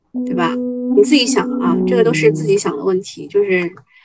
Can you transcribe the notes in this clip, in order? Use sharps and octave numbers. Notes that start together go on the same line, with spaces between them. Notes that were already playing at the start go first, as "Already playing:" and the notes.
B3
C#4
B3
F#3
D#3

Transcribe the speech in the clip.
对吧？你自己想啊，这个都是自己想的问题，就是。